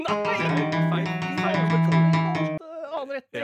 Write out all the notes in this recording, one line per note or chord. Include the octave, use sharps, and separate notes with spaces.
G#3
G3
E3
D3
D#3
E3
F#3
F#3
F#3
E3
E3
E3
E3
D#3